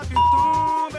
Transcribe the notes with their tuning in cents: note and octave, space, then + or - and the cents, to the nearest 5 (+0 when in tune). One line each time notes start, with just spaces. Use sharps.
B5 -40